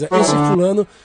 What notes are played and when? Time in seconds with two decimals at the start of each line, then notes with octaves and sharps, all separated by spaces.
0.12 F#3
0.19 E3
0.27 D3